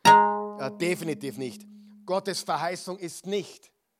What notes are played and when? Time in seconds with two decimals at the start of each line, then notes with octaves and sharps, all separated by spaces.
0.05 G#3 A#5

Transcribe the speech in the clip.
Äh, definitiv nicht. Gottes Verheißung ist nicht,